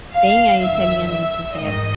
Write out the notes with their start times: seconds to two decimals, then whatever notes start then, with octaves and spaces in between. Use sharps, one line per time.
0.14 F5
0.61 F#2 D#3 E5
1.10 E5
1.58 G#2 D#3 D#5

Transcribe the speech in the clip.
tenha esse alinhamento interno,